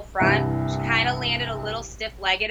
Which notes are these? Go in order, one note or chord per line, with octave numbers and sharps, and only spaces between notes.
C2 G2 E3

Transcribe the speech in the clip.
front. She kind of landed a little stiff legged,